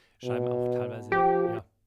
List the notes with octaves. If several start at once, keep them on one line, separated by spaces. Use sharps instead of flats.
B2
F3 G4